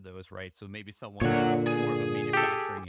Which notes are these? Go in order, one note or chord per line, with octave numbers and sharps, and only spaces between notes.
A#2 D3 C#5 F#5
G#4
G4 A4